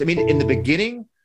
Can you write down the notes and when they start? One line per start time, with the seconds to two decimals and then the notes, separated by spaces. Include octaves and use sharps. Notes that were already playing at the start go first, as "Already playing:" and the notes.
0.17 F#2 B2 E4 A4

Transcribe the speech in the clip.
I mean, in the beginning,